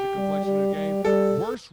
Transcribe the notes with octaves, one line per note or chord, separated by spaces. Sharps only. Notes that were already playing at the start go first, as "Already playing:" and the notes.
Already playing: G4
G3
G3
G3
G3 A4